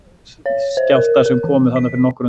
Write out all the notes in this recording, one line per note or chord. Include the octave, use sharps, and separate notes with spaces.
C#5
C5
A#4
A#4
E3
B6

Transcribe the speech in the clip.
skjálta sem komið þarna fyrir nokkur